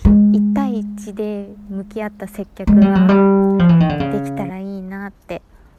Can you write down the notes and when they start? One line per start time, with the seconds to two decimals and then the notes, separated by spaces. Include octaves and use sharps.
0.05 G#3
2.67 G#3
2.82 G3
2.95 F#3
3.09 G3
3.59 F3
3.69 E3
3.80 D#3
3.89 D3
4.00 C#3